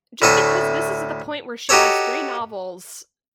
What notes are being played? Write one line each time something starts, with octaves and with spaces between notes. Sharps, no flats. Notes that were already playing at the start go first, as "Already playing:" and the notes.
D2 A2 A4 C#6 D#6
D#4 F#4 G4 A4 C#5